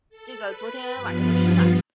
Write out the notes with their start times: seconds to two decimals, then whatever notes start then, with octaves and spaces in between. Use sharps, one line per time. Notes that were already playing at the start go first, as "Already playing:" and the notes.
0.09 A4
0.38 B4
0.95 G2 F3 B3 F4 B4